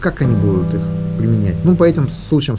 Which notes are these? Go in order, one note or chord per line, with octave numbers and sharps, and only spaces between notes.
G#2 E3 G3